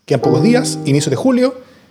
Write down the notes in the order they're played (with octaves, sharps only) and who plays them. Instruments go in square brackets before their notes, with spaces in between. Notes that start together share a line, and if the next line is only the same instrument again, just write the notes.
[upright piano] D#3 C4 G4 A#4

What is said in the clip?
Quedan pocos días, inicio de julio,